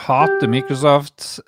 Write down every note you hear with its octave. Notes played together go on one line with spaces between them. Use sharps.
G4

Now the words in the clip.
Hater Microsoft.